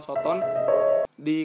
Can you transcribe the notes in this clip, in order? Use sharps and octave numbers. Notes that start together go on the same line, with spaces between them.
E5
E5
D#5
C#5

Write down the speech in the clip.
Soton di